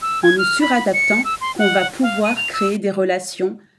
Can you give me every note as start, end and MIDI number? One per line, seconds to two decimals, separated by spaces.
0.02 0.22 88
0.23 0.35 92
0.38 0.61 89
0.61 0.84 83
0.93 1.21 97
1.25 1.35 88
1.41 1.52 84
1.58 1.87 78
2.03 2.19 77
2.25 2.35 99
2.37 2.49 101
2.53 2.68 88